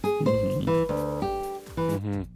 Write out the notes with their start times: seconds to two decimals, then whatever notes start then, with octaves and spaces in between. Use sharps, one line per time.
0.04 G#4
0.26 C5
0.67 E3
0.89 D2
1.22 G4
1.77 E3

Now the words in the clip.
Угу. Угу.